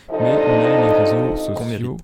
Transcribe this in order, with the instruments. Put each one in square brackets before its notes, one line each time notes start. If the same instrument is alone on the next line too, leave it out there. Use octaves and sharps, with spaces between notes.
[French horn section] C3 F3 D4 D#4 A4 D#5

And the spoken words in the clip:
mais on a les réseaux sociaux Qu'on mérite.